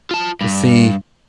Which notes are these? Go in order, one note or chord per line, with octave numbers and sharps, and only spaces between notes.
F4 A5
G2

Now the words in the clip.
to see